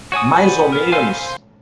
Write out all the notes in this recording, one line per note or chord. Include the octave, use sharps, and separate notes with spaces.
F#4 C#5 G#5 D#6
C5 D5 F#5 G#5 B5
B3 A#4
A4 A#4 C5 F5 G#5
C5